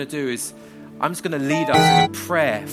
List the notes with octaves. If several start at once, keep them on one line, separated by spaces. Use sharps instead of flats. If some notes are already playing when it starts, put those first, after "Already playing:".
D#5 A5
C#2 D#3 E3 F#5 G5 B6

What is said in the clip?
to do is, I'm just going to lead us in a prayer